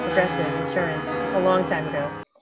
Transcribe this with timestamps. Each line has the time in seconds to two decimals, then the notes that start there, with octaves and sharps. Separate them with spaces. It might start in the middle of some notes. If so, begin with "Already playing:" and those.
Already playing: D#2 B3 D#4
0.10 E3
0.27 C#3
0.44 E3
0.61 D#2
0.78 D#2
0.95 D#2 B3 D#4
1.07 B3 D#4
1.12 D#2
1.20 A#3 C#4
1.29 C#3 B3 D#4
1.46 E3
1.62 D#2
1.80 E3
1.97 G#2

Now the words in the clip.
progressive insurance a long time ago